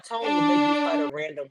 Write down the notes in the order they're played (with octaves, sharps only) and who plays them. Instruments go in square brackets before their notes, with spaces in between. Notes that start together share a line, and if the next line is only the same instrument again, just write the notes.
[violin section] D4